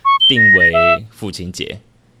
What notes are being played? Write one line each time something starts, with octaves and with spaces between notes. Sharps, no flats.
C#6
G7
A#6
A#6
E5